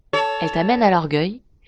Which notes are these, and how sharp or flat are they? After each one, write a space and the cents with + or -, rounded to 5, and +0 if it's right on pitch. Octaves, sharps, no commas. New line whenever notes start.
A4 +0 C#5 +25